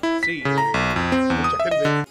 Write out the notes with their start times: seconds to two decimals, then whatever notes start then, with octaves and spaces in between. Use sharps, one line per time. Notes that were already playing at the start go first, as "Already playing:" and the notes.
0.03 E4
0.23 B6
0.45 C#3
0.58 A#5
0.74 B1
0.96 F2
1.12 C4
1.30 E2
1.44 D#6
1.60 E5
1.71 D#5
1.85 D3